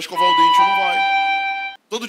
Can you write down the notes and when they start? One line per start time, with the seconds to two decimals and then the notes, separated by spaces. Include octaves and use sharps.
0.17 B5
0.60 G5